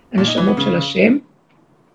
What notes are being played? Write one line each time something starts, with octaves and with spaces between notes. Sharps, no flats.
A#2
D#4
E3
B3
C#3